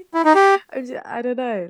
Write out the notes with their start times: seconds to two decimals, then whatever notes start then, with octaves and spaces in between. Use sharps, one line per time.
0.14 E4
0.25 D#4
0.35 G4